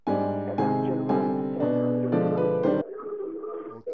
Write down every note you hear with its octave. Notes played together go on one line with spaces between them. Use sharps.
G#2 G3 D4 G#5
C3 D#3 G#3 C4 G#5
D3 G3 C4 G#5
B2 B3 D4
D3 F3 G#3 D5
B4
D#3 G3 D4 C5